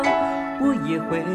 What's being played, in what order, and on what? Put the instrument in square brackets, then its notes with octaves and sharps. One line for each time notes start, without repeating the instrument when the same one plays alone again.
[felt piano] E5 F#5 G#5 B5 B6 C#7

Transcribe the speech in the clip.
我也会